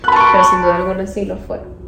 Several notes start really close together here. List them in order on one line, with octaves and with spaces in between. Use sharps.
F#6 B5 A5 C#6 D7